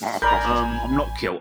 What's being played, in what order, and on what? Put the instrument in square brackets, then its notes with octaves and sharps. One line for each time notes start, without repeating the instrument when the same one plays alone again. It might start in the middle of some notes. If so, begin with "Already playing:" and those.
[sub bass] A1 [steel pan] A#4 D5 A#5 [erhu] G#5 [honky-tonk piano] B5 G6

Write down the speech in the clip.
Um, I'm not cute.